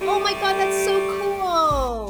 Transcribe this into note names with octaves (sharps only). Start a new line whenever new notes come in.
G3 A3 G4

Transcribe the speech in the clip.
Oh my god, that's so cool.